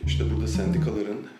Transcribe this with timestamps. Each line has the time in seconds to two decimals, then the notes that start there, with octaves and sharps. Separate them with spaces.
0.03 D#2 C#3
0.55 F#3
0.66 F3
0.76 D#3